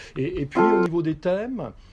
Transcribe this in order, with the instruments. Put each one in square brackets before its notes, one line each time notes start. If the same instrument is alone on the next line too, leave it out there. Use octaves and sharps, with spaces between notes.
[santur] C4 F4 A4